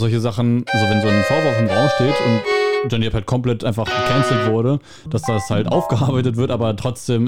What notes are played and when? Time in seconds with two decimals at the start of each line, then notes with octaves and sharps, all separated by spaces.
0.67 C#5 G5
1.05 C5 D#5
1.68 D5 G5
2.08 G#4 B4
2.44 F#4 G#4 C#6
3.87 F#4 D#5
5.06 D#3
5.24 G5 C6 B6
5.51 A2 E3 F3 A#3 B3
5.73 D5 E5 G#5 A#5 C6
5.96 G#2 E3 A#3
6.37 F#2 C#4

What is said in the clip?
solche Sachen, also wenn so ein Vorwurf im Raum steht und Johnny Depp halt komplett einfach gecancelt wurde, dass das halt aufgearbeitet wird, aber trotzdem